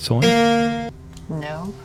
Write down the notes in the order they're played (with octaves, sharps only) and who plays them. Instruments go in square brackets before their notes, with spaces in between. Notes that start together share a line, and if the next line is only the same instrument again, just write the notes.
[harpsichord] A#3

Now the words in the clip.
sewing? No,